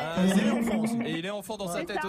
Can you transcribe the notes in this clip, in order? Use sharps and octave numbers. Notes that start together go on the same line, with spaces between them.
F#3
G3
G#3
A3
A#3
A3
A#3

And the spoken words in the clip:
Euh, Et il est enfant aussi. Et il est enfant dans sa tête ça.